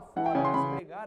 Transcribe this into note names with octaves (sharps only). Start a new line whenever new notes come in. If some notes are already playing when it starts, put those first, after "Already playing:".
E3 F#5
G5
C#3 G#5
C6
C#3 B5